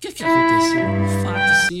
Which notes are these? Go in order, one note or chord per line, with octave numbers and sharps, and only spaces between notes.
E4
G2
G5